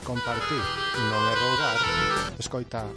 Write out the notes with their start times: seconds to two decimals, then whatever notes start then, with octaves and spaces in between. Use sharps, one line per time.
0.16 B4
0.25 A#4
0.33 A4
0.40 G#4
0.59 G4
0.76 G4
0.95 B4
1.12 C5
1.31 C5
1.35 B4
1.60 A#4
1.75 A#4
1.83 A4
2.11 G4